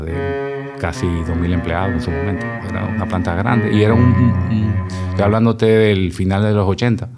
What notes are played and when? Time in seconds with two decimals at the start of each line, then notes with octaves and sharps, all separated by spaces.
0.10 C#3
0.94 C3
1.23 B2
1.51 A#2
1.79 B2
2.08 C#3
2.35 A#2
2.63 A2
3.47 G#2
3.89 F#2
4.32 F2
4.59 F#2
4.87 F#2